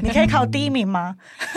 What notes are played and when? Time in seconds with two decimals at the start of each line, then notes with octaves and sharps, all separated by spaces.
0.04 G#3
0.15 A3
0.25 A2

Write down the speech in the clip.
你可以考第一名吗？